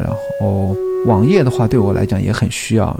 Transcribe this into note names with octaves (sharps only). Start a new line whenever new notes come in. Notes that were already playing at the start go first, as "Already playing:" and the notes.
C#5
F#4